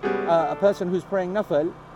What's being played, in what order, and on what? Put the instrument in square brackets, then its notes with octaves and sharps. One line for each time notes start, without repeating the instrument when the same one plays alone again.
[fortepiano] G3 G#3 B3 C#4 F#4 G#4
D4 A4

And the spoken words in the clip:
uh, a person who's praying nafil